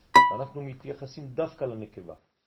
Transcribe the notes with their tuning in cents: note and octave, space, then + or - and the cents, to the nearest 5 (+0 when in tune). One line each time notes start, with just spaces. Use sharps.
B5 -10